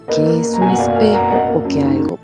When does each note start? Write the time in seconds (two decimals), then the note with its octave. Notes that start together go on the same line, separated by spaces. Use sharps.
0.08 A#3 B4 D#5
0.26 A#3
0.43 A#3
0.53 A#5
0.61 B2 G#5
0.70 F#5
0.78 A#3 D5 F5
0.95 A#3 F5 G#5
1.13 A#3 F#5 A#5
1.30 A#3 D#5 F#5
1.48 A#3
1.65 F#2
1.82 D#3